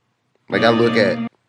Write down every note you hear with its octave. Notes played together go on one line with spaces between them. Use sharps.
B2 A#3 D#4 C#5 D5
A#3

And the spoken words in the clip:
like I look at